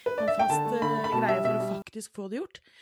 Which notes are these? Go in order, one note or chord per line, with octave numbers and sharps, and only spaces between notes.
B4
D5
E5
G5
D3 A5
A3
D3 B5
A3
B5
B2 A5
G3 E5
B2 E5
G3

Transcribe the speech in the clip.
Sånn fast øh, greie for å faktisk få det gjort.